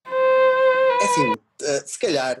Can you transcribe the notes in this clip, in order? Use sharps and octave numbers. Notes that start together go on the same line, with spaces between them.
C5
B4